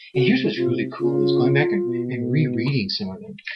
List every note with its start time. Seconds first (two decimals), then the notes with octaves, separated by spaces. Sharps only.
0.15 C3 F#4
0.57 C3 F4
0.99 C#3 F4
1.85 B2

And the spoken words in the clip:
And here's what's really cool is going back and, and rereading some of them.